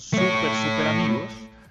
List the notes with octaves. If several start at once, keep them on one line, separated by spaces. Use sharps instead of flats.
A3 C#5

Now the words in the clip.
súper, súper amigos,